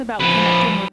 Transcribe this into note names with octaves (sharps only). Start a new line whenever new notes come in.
F3 B4